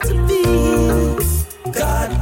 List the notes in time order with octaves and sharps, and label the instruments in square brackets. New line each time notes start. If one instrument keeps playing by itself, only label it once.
[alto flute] F4
[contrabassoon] A#2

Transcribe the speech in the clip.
to be. God